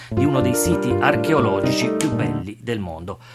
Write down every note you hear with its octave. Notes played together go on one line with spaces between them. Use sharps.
A2
G2 F4
D4
G2
A#4
F2
G3
G2 F4
D4
A2
A#4
A2
G3
C3 D#4
A3
A4
A#2
D3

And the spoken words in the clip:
di uno dei siti archeologici più belli del mondo.